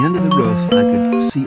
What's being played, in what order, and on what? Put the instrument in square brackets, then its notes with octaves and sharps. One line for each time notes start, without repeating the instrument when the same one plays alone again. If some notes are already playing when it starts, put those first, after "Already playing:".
Already playing: [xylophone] C#6
[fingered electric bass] F#3
[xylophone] C#6
[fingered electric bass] F3
[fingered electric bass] A#3 [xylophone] B4
[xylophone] G4